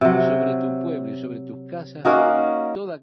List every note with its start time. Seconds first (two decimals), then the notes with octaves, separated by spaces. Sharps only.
0.01 C3 F#3
2.05 A#3 C#4 D#4 F#4